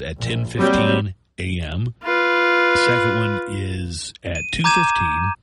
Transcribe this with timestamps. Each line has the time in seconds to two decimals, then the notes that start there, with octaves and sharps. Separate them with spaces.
0.20 A#1
0.57 F#3 G3 A#3 C4
2.03 F4 B4
4.35 D#7
4.64 A#5 D6 G6 G#6 D#7 E7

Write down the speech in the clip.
at 10:15 a.m. The second one is at 2:15